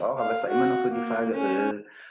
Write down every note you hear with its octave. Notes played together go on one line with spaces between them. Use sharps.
F5
F#4
A#3
C#4